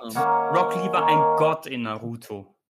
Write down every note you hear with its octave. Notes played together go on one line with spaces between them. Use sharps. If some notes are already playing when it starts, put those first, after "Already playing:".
D#3 A#3 C#4 F#5
D#3 A#3 C#4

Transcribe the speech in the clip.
haben. Rock Lee war ein Gott in Naruto.